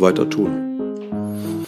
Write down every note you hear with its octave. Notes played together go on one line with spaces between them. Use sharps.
D#3
C4
G#3
G#2
E3